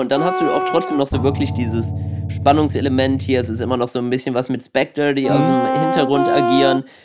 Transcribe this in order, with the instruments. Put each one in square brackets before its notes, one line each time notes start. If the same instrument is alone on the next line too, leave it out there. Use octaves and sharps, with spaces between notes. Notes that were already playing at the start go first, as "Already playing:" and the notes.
[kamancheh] F#4
[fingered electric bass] F#2 A2 D3
[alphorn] C4
F4